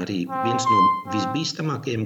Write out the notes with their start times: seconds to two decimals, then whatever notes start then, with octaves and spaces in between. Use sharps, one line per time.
0.30 C4
0.65 C6
1.07 C4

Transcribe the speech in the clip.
arī viens no visbīstamākajiem